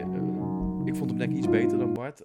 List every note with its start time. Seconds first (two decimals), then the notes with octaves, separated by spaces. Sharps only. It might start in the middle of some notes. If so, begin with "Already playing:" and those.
Already playing: F#2 F#4
0.16 D#3
0.37 F#2
0.58 F#2
0.79 D#3
1.01 F#2
1.22 D#3
1.38 F#4
1.43 G#2 F4
1.65 G#2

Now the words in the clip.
Eh, ik vond hem denk ik iets beter dan Bart.